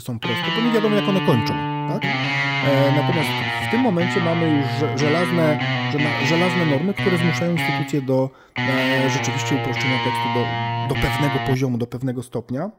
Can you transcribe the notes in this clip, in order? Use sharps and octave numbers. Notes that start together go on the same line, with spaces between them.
F3
E3
D#3
D3
C#3
C3
C#3
C3
A#2
B2
A#2
A#2
B2
A#2
B2
C3
B2
B2
A#2
B2
B2
B2
C#3
B2
C3
B2
A#2
A#2
A#2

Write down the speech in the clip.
są proste, bo nie wiadomo, jak one kończą. Tak? Mhm. E, natomiast w tym momencie mamy już żelazne, żelazne normy, które zmuszają instytucje do e, rzeczywiście uproszczenia tekstu do, do pewnego poziomu, do pewnego stopnia.